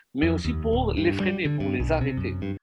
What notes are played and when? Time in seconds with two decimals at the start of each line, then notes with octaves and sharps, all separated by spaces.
0.23 F2
0.45 D#2
0.73 D1
0.97 G2
1.20 G3
1.45 D3
1.60 G2
1.80 B1
2.01 C3
2.17 F#2
2.42 G2